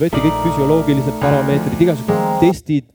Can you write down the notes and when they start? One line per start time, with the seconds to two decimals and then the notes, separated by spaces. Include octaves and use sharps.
0.13 A#1 A3 D#4 A#4 D5 D#6
1.21 D2 C#3
1.52 F3
2.08 D#3 F3 G3 G#3 A#3 C4